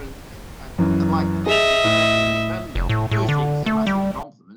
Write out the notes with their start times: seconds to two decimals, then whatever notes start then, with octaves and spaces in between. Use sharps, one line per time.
0.78 F#2 E3
1.46 G#4 D#5 E5 F7
1.84 A2
2.75 F1
2.89 A2
3.11 A2
3.29 D3
3.66 A3
3.87 G3